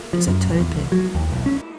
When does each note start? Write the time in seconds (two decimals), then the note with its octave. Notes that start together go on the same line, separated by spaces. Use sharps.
0.13 F3
0.28 F#2
0.47 A#1
0.60 E2
0.75 C2
0.92 F#3
1.15 D#2
1.32 B1
1.46 C#4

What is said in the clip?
diese Tölpel.